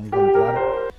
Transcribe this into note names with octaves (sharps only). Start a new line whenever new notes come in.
G4
A#4
C5